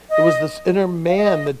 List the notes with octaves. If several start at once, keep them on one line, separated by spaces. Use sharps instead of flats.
D#5
F5
D#5